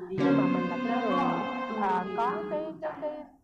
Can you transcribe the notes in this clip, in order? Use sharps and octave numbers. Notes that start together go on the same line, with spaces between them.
D3 A#3 B3 C#4 C5
G#4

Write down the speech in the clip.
Nhưng mà mình là cái người à, có cái cái cái